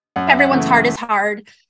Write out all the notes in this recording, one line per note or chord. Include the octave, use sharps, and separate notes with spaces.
F#2 F#5
E5
F#5
C#3 E3 A3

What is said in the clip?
Everyone's heart is hard.